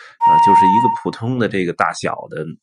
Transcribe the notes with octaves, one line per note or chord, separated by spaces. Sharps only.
A#5